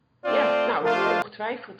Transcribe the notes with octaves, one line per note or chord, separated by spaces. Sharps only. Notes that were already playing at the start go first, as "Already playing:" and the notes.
A3 C4 F4 D5
F3 A3 D4 F4 A#4 C5
G4
D#5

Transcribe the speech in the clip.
Ja, nou, ongetwijfeld.